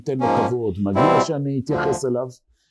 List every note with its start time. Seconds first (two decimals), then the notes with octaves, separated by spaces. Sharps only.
0.21 G#2 F3 A#3 C#4
0.95 B2 G3 C4 E4
1.70 D2 D3 F3